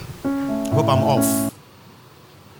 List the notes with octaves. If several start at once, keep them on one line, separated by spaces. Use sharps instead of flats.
C#4
A3
A2
A2
C#4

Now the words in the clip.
Hope I'm off.